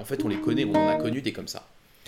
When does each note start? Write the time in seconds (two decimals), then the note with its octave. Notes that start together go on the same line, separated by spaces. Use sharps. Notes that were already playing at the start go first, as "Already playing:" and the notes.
0.18 D#4
0.46 D#3
0.74 A#3 D#4